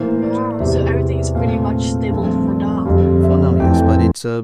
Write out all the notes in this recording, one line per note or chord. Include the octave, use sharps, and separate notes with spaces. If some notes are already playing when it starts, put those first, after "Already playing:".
Already playing: A2 E3 A#3 C5
D5
E2 C3 G3 C4 E5
A#2 A3 C4 F5
G2 F3 A3 C4
F2 D3 G3 C4 F5
E5
F2 E3 A3 C4 G5